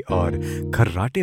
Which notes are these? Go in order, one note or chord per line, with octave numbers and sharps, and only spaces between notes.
F2 D3 A3 D#4 F4 A#4